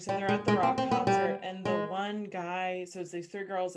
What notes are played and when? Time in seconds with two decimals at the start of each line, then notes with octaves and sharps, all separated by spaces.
0.09 G3
0.29 G#3
0.48 G#3
0.63 C4
0.78 C4
0.91 B3
1.07 G3
1.65 G#3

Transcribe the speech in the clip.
So they're at the rock concert, and the one guy, so it's these three girls,